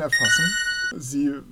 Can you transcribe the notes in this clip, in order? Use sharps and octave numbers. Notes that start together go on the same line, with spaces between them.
A#6
F#6
F#6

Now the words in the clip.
erfassen sie